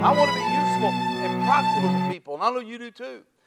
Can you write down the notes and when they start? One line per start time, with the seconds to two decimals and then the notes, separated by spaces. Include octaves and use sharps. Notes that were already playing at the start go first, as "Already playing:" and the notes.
Already playing: A2 F3 G#3
0.14 B5
0.45 B2 F#3 A5
1.09 B2 F#3
1.41 A5
1.73 C#3 F#3